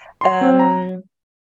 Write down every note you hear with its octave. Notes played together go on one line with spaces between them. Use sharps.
C6
C4
A#5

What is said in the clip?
Ähm,